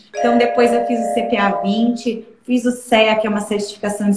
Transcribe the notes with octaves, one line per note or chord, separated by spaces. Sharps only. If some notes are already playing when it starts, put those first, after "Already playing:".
G#4 D5 D#5 F5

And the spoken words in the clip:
Então depois eu fiz o CPA 20, fiz o CEA, que é uma certificação de